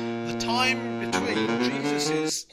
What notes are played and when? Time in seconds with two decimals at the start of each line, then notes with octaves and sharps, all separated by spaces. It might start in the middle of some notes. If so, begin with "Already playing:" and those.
Already playing: A#2
1.13 F#2
1.20 G2
1.27 G#2
1.35 A2
1.47 A#2
1.58 B2
1.70 C#3
1.82 D3
2.05 D#3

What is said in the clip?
the time between Jesus'